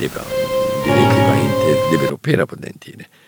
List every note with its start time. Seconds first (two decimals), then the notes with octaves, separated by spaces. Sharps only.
0.30 C5
0.83 A#1 G#2 G3 C#4 A#4
1.35 C5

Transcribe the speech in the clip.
Det var, du vet, det var inte developerat på den tiden.